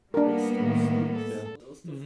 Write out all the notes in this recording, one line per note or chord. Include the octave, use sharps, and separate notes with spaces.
G3 A#3 B3 D4 A#4
A2 D#3
A4